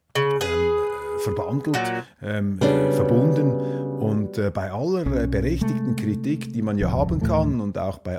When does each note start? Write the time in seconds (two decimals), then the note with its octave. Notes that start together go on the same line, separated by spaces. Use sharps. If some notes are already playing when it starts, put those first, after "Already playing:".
0.15 C#3
0.41 G#4 B4
1.74 A#2 F#3
2.61 C#3 F#3 G3 B3 D4
5.06 B1 C#4
5.61 C3 G#3 A3
6.80 D1 C2 F2
7.21 D2 A2 E3 A3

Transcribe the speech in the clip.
ähm, verbandelt, ähm, verbunden. Und äh, bei aller äh, berechtigten Kritik, die man ja haben kann und auch bei